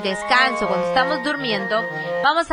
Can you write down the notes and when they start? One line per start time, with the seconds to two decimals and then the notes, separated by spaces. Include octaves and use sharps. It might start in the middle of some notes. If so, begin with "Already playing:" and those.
Already playing: G#3
0.11 A#5
0.22 C#6
0.34 A#3
0.48 G#3
0.61 F3
0.99 A#5
1.37 D#3
1.47 F3
1.56 A#3
1.76 F3
1.88 D#3
2.01 F3